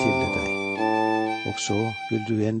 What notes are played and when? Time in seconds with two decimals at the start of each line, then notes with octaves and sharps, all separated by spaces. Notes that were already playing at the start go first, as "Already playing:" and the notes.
Already playing: C3 D6
0.26 G2
0.77 A2 A5
1.28 G5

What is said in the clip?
til deg, og så vil du en